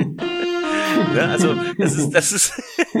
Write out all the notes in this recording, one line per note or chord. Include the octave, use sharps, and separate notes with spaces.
F4
D#4
F4